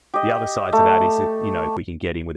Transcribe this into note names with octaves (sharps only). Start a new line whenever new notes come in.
G4 D#5
A3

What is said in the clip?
the other side to that is that, you know, if we can get in with